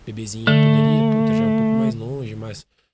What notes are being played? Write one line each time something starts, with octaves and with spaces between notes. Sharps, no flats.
D3 A3